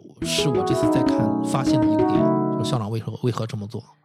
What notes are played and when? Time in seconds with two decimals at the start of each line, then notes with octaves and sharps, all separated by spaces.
0.22 E3 B3 E4
0.38 G#4
0.55 F#4
0.70 E4
0.83 D#4
0.95 C#4
1.06 C#4
1.19 B2 F#3 A3
1.67 D#4
1.82 D#4
1.99 F#4
2.14 C#3 F#3 A3 E4